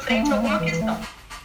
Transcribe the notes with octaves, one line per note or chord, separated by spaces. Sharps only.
A#3
A3
D4
G#3
A#3
G#3
E3
E3
A3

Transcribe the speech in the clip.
frente alguma questão,